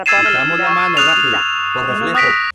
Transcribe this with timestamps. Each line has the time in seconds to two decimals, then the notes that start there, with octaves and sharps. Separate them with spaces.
0.06 E6 G#6 A6 C7 D#7 E7
0.26 F6
0.67 C#6
0.97 D#6 F#6 F7
2.15 D#6 F#6 A#6 B6 D7